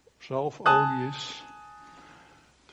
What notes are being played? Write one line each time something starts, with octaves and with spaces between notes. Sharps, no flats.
G#5 A5 D#6 F#6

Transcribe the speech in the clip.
zalfolie is. Het